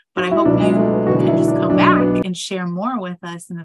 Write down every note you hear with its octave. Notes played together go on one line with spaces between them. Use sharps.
F#4
E4
C#2 B2 F#3 D4
G#3
A3
B3
E1 E2 D3 F#3 F#4
E4
D4
B1 B2 F#3 D4
B3